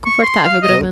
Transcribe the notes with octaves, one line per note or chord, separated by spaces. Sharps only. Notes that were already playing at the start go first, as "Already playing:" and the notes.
C#6
C6
F5
D#5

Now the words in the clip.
confortável Então gravando.